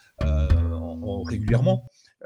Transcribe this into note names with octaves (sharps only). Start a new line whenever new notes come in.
D2
E2
B2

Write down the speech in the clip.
en, régulièrement? euh,